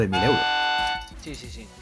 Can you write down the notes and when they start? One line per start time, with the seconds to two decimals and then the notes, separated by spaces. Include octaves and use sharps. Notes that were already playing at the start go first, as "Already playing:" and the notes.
0.14 F#5 A5